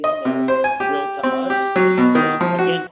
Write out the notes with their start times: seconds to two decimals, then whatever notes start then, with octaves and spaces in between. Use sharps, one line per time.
0.04 D#5
0.25 C3
0.48 C5
0.64 G#5
0.80 G4
1.23 C4
1.50 G4
1.76 F#3
1.98 B2
2.15 D#3
2.41 F3
2.59 F#4